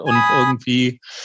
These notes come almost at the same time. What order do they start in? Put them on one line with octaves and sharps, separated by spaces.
G#5 D#6 B5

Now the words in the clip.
Und irgendwie,